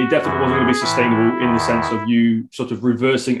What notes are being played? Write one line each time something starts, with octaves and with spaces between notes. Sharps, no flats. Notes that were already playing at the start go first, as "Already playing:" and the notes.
Already playing: F#4
F#2 E3
G#4
A2 E3 E4
E4
E2 D#3